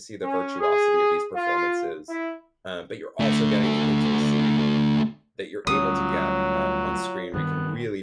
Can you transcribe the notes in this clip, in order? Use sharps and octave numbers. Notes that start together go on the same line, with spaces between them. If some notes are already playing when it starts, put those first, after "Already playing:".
C#4
G#4
F4
E4
D3 A3
D2 F#3 G3 C#4 F4 C#5 D#6
G2 D#3 B3